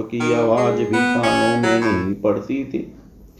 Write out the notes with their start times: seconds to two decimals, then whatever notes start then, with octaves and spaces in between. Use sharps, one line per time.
0.20 D#3
0.57 G#3
0.93 B3
1.24 C#4
1.63 F#3
1.81 A2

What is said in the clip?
की आवाज़ भी कानों में नहीं पड़ती थी।